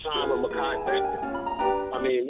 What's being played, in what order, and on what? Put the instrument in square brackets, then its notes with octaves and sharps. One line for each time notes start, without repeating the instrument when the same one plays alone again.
[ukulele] F4 G#4 B4
E4 G#4 B4
A#5
A5
G#5
D4 G4 A#4 G5
G#5
G#5
C#4 F4
B5
A#5
D4 G4 B4 A#5
D4